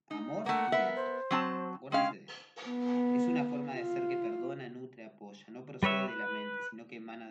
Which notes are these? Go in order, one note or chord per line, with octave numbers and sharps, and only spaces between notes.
D#4
A3 A#3 F#5
B3 A#4 E5
C5
F#3 C4 A5
G#3 C#4 F5 G5
B3
F4
G3 B4 C#5 E5
B4